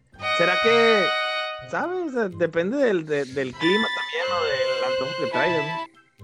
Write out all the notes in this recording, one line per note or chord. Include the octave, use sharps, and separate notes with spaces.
D#5 F#5
B5 A6
C5 F#6
E4 A5 B5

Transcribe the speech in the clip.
¿Será que, sabes? O sea, depende del, de- del clima también o del antojo que traigas, ¿no?